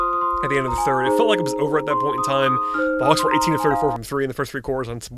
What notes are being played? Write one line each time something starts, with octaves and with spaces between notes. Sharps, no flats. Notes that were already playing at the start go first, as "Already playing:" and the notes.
Already playing: F4 C5 C6 D#6 F6
D#6
C6
A#5
G#5
D#4 G#4 C5 A#5
C6
D#6
D#6
D#4 C5 F6
D#6
C6
A#5
G#5
F5